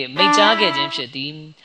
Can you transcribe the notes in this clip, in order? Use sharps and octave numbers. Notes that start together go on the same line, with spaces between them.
D4
E4